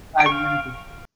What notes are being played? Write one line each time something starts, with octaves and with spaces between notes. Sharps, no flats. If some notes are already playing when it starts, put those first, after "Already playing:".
G5
C#6
F5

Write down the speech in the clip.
Ah, gimana tuh?